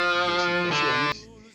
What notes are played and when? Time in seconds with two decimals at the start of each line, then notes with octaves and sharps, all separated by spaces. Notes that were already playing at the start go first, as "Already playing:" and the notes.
Already playing: F3
0.71 D3